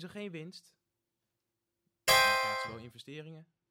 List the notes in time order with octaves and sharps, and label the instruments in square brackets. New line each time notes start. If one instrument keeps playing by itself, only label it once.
[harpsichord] C5 D#5 E5 G5 G#5 D6